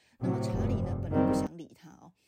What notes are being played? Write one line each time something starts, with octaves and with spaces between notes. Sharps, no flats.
A2 C3 F#3
F1 G2
F#1 D#3 G3 C4